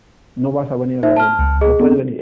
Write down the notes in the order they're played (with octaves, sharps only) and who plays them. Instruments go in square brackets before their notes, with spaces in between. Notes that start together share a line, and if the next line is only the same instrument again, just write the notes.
[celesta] D#4 C5 E5
A5 F6
[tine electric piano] C#2
[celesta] G#4 D#5
[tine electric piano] B3 C4